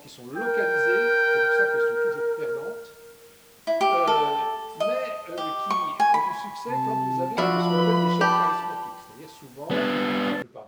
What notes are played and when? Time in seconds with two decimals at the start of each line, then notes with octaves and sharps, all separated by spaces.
0.37 A#4 G5
3.67 E4
3.81 G4
4.07 A4
4.80 D#5
5.38 G4
5.70 C#6
6.00 G#5
6.14 B5
6.68 C3 A5
7.38 F3 D4 F4 F#4 E5 B5
7.70 B4
8.21 G4 A5
9.71 B3 D4